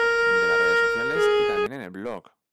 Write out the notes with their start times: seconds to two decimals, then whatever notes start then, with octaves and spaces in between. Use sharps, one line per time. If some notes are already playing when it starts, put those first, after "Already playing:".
Already playing: A#4
1.15 G#4